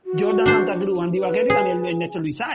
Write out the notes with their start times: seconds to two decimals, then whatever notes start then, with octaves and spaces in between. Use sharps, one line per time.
0.06 F#4
0.46 D4 C5
1.16 B4
1.50 G#4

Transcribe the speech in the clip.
Jordan Santa Cruz, Andy Vaquero y Daniel Ernesto Luisa.